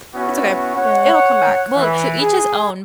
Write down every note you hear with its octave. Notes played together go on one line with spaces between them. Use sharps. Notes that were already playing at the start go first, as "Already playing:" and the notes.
B3 C#4 E4 F#4
C#5 F#5
E3
G#4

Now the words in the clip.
It's okay. Yeah. It'll come back. Well, to each his own.